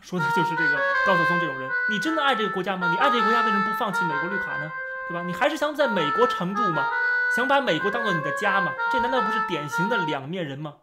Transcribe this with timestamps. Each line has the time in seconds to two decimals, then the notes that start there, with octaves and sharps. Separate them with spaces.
0.19 A#4
0.57 B4
0.76 C#5
0.94 C5
1.69 B4
2.06 A4
2.82 A#4
3.00 G#4
3.18 A4
3.93 A#4
4.11 C5
4.30 B4
4.49 C5
4.68 C5
5.80 A#4
5.98 A4
6.55 G#4
6.74 A#4
6.91 B4
7.66 B4
7.79 C5
7.92 C#5
8.04 C5
8.22 C#5
8.42 C5
8.78 A#4
9.16 A4
9.72 A#4
9.91 A#4